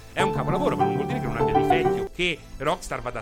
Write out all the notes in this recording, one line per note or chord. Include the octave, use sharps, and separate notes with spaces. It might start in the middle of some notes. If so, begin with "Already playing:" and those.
D2 A4 A5
D2
F#3
D3
F#3 G4 G5
D2
D2
D2
D2 A4 A5
D3 G4 G5
D2 F#4 F#5
F#3 G4 G5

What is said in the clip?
È un capolavoro, ma non vuol dire che non abbia difetti o che Rockstar vada